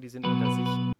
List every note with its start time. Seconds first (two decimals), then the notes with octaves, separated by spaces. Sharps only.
0.24 B2 F#3 B3 B4
0.45 B4
0.66 B4